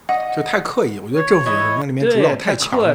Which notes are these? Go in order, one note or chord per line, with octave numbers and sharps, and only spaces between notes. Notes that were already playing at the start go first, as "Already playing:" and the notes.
D#5 F#5
C#5
E3 E4 C#5 D#5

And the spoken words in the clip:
就太刻意，我觉得政府那里面主，导太强了。